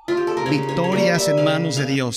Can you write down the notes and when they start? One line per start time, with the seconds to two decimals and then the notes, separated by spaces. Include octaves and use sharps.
0.08 F4
0.17 G4
0.27 A4
0.37 A#4
0.46 C#3 C#5
0.69 C#5
0.84 C#5
0.92 G3 A#3 D5
1.14 E5
1.37 C#3 F5
1.77 F5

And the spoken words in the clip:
victorias en manos de Dios.